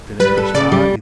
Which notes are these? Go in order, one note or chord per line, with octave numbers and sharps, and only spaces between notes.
G3 B4
A4
C#3 D5
G3